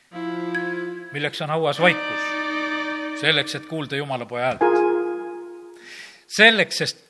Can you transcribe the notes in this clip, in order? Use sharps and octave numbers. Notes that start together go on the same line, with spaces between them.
F3 E4
G#6
D#4 D5
F4 G#4 A#4 G#5